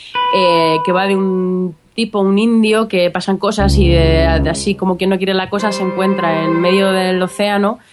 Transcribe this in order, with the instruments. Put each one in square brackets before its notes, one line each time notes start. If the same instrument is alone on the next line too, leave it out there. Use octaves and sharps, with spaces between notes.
[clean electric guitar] B4
[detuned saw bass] C#2
[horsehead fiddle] G3 C5